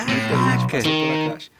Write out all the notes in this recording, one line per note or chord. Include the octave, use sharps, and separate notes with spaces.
A2
B1
D#3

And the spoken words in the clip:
Muita gente Caraca. passou pela Caixa.